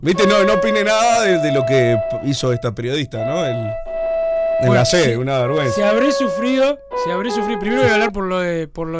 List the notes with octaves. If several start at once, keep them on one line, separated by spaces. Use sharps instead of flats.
C#5
E5
E5
E5
C#5
B4
G#4
G#4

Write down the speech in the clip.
Viste, no, no opine nada de, de lo que hizo esta periodista, ¿no? El, en Bueno, la C, si- una vergüenza. Si habré sufrido, si habré sufrido, primero voy a hablar por lo de por lo